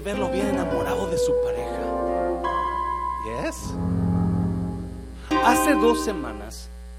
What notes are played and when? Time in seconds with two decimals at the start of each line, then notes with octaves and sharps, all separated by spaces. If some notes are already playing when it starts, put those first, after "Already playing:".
0.14 C4
0.40 C#4
0.53 F#2
0.71 B4
1.36 G#4
1.55 G3 A#3 C4 F4
1.70 C4 A4 C#5 G5
1.92 F4 D5
2.07 F3 F#3 D#5 F5
2.44 B5 C6 G#6
3.59 F1 G#2
5.31 D#4 G4 C5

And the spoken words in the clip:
verlo bien enamorado de su pareja. Yes. Hace dos semanas